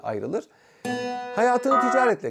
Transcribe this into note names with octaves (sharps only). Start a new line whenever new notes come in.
B3
F#4 E5 B5 D#6